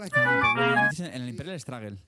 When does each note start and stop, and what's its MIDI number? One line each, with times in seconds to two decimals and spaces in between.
0.13 0.23 74
0.25 0.39 61
0.25 0.39 71
0.42 0.50 80
0.42 0.50 85
0.42 0.50 86
0.56 0.71 49
0.56 0.71 58
0.75 0.86 56
0.75 0.86 58
0.75 0.86 80